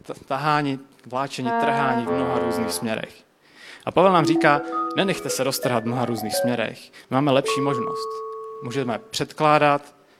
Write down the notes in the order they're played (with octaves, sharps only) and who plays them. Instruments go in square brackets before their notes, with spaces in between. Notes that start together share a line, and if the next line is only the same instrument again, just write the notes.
[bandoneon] A#3
F2
[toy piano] A4
E4
F#5
B4
D#6
G#4
B4
D#5
A4
G5
F#5
C#5
[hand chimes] A4 C#6